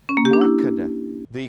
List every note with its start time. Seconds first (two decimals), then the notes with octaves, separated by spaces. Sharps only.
0.09 C#4
0.17 A#3
0.25 G4
0.33 D4
0.41 E4